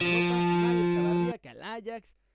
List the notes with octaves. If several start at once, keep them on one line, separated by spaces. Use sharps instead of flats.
F3